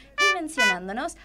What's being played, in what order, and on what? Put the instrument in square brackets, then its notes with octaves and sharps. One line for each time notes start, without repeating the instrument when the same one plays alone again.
[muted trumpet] D5
B4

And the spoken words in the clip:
y mencionándonos.